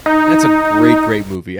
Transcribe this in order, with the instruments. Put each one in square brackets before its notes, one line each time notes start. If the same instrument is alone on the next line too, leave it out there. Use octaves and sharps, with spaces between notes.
[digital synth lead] D#4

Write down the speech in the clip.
that's a great great movie.